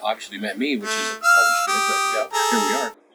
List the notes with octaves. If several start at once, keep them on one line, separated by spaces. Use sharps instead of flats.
A3
F5 E6 F6
G4 D#6
G#4 A4 A#5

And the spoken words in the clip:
Obviously, you met me, which is always good, but Yeah. here we are.